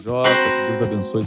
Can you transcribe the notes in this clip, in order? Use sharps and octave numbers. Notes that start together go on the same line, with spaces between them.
C4 F#4 C5 A#5 B5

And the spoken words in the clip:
Jota. Que Deus abençoe